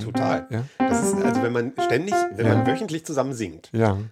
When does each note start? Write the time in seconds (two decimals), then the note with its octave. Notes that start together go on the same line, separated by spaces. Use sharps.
0.15 C4
0.80 C4
0.91 A#3
1.02 G3
1.13 G3
1.24 A#3
1.35 C4
1.78 F4
2.12 F4
2.45 D4
2.55 C4
2.66 C4